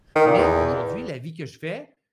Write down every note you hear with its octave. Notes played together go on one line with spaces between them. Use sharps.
D#3
A#2
E2